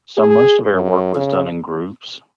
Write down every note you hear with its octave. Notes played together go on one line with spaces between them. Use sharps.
G#4
F#2
C#3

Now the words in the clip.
So most of our work was done in groups.